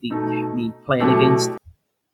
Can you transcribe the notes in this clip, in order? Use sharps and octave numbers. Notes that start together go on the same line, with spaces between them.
B2 A3 D#4
B2 F#3 A3 E4 G4